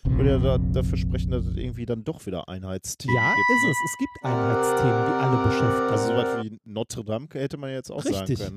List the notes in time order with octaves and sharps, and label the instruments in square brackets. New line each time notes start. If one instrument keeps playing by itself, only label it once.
[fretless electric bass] F1 A#1 C3
[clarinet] B5
[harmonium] C3 C4 A#4 D5 F#5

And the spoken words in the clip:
würde ja da, dafür sprechen, dass es irgendwie dann doch wieder Einheitsthemen ja, gibt. ist ne? es. Es gibt Einheitsthemen, die alle beschäftigen. Also sowas wie Notre Dame hätte man jetzt auch Richtig, sagen können.